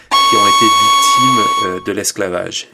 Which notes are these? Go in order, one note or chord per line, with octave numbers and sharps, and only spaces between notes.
C#6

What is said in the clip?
qui ont été victimes euh, de l'esclavage.